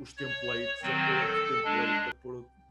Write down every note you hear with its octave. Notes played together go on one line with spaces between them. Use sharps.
C#5
D#3 F#3 C4
A4
G#3 D4